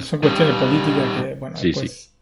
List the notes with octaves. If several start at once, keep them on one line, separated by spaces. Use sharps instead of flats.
D#3 G3